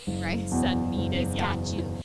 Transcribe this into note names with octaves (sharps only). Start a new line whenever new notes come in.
F#1
E2 B2
F#1
E2 B2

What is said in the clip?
right? said needed. He's yeah. got you.